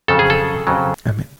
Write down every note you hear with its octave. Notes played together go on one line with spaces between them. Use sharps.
F2 C#3 F#3 A4
G#4
A4
F2 C#3 F#3